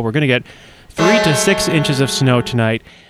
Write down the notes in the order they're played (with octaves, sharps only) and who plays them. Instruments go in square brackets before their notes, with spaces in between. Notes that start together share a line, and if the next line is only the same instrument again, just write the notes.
[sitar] F#3 G#3 A3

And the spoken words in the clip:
We're going to get three to six inches of snow tonight,